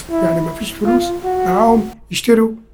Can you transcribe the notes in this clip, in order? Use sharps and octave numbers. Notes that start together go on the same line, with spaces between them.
E4
F4
F#4